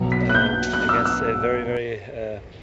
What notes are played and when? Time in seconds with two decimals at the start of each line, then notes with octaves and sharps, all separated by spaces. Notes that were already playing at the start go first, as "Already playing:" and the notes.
Already playing: B1 B2 F#3
0.12 B6
0.29 F#6
0.35 G6
0.73 F#6
0.89 E6
1.05 E6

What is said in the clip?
uh, against a very, very uh,